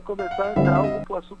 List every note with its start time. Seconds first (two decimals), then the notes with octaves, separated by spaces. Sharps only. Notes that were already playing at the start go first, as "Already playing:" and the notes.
0.19 F5
0.31 F#5
0.44 F5
0.56 D2 D3 G3 C4 E4 E5
0.65 F5
0.75 E5
0.84 D#5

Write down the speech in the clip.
começar a entrar o cupuaçu